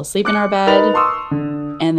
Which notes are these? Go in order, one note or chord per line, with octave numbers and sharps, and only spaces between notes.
D6 F#6 C#7
D#4 A#4 B4 B5 A6 F7
A5 C6 C#6 D#6 E6
D3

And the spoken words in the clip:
asleep in our bed, and